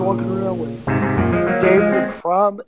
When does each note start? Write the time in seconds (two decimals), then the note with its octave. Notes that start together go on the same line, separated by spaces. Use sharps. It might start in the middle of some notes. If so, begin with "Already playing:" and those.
Already playing: A#2 C#3
0.87 G#2 C3
1.02 G#2 C3
1.17 F#2 A#2
1.32 F3 G#3
1.47 F#3 A#3
1.63 F3 G#3
1.77 F3 G#3
1.92 G#3 C4